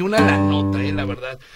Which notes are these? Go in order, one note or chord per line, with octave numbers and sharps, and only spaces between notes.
G2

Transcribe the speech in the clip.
una lanota, ¿eh? La verdad.